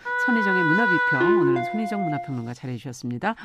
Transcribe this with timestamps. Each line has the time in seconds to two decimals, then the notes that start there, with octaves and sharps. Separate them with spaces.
0.06 B4
1.21 F4
1.56 F5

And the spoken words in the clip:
선희정의 문화비평. 오늘은 손희정 문화평론가 잘해주셨습니다.